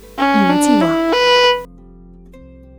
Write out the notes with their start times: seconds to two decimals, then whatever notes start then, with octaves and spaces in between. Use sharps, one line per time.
0.18 C#4
0.50 D4
0.81 E4
1.13 B4